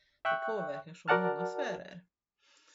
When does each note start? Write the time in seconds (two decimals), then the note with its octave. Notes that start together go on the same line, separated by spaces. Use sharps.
0.25 E5 G5 C#6 F#6
1.08 F#4 A#4 D5 F#5 A5 F6